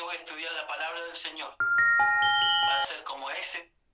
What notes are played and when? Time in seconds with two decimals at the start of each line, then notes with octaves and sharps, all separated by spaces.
1.60 F6
1.78 A#6
2.00 G#5
2.22 G7
2.42 F#7
2.63 G#5